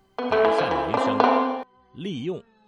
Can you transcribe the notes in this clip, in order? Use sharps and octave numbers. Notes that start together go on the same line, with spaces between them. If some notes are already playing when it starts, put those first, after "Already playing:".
B3
A3
E3
F3
E3
D4
C4
B3
C4